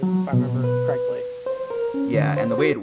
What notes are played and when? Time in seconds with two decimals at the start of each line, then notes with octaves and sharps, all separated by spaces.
0.03 F#3
0.33 B2
0.64 B4
1.46 C5
1.70 A#4
1.94 C#4
2.14 D3
2.37 C5
2.58 F#4